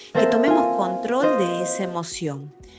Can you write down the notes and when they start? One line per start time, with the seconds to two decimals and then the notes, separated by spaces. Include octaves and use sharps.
0.14 A#3 C4 A4 A#4 C5 E5
0.47 F4 G#5
1.22 F4 C5 D#5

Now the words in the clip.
que tomemos control de esa emoción